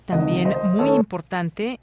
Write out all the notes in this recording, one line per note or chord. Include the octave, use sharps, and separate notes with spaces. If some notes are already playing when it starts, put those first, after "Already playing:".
C#2 C3 D#3 D#5 F#5
C5 D#5
D#3 A3 C#4 A4 C#5